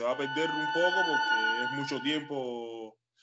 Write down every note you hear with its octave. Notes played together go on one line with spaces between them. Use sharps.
A5 F#6